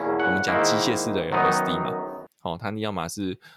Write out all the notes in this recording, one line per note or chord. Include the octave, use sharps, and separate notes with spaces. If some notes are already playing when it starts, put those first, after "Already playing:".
Already playing: E2 B2 A#3 C#4 E4
F#5
G#2 D#3 A#3 E4
F#2 D#3 F#3 B3 D#4